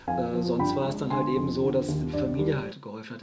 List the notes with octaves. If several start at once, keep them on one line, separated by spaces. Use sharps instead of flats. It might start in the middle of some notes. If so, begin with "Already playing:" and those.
F2 F5 G#5
F3
G2 G5 B5
G#3
D3 G#5 C6
F2
D3
D#2
G2 D5
G3